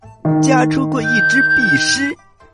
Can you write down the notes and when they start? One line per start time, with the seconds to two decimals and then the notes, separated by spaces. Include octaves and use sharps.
0.25 D#3
1.05 G6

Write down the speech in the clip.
夹出过一只壁虱，